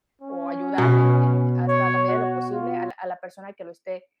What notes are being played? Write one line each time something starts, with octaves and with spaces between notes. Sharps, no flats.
C#4
B2
C#5
F#4
F4